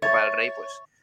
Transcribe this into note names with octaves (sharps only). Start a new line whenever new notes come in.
C#5 E5 C#6 A6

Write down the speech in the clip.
Copa del Rey, pues,